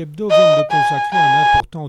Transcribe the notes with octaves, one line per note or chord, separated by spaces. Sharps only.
D#5
G#5
G#5